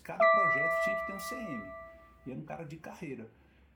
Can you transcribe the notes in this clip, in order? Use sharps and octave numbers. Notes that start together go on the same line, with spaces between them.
E5 D6 B6